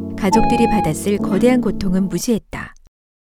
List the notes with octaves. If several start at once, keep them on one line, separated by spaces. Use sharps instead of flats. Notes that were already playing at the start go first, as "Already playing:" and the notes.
Already playing: F#2 A3 C#4 E4
F#2 E3 A3 C#4 E4 G#5 A5
D#3 A3 C#4